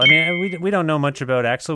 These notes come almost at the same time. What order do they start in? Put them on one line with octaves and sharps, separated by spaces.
G7 C#7 C7